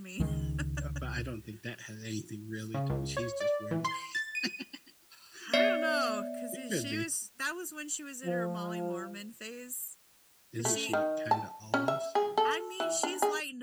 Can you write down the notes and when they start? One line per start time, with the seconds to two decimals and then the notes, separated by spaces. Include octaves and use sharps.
0.20 C#2 D#3 G#3
2.74 C#3
2.90 C#2
3.17 C#5
3.40 D5
3.71 E3
3.85 C6
4.15 A6
4.35 D#7
5.53 B3 C#5 D5 E5 C7 C#7
8.26 F3
10.65 A3
10.93 D#3
11.31 A5
11.74 C#4
11.88 E5
12.15 G#4
12.38 A4
12.80 E3
13.03 D4
13.22 G#4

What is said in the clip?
me. but I don't think that has anything really to. She's just weird. I don't know because she be. was. That was when she was in her Molly Mormon phase. Isn't she- she, kind of always? I mean, she's lightened